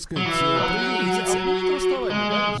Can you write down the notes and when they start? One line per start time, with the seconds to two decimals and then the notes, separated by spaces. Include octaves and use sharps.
0.16 F#3
0.25 E3
0.56 F#3
2.10 G#3
2.31 G#3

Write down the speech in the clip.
сказать, э, Отменить, иници- отменить расставание, конечно.